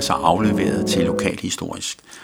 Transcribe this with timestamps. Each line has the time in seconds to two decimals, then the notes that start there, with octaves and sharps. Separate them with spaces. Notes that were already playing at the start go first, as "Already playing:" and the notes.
Already playing: C#2 C#3 C#5
0.42 G#2 F#3 A3
0.93 B4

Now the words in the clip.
så afleveret til lokalhistorisk